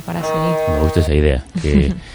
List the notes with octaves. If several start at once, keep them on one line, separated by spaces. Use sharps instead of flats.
D#3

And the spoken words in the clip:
para seguir. Me gusta esa idea, que